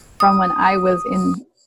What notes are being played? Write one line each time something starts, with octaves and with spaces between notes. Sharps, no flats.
D#6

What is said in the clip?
from when I was in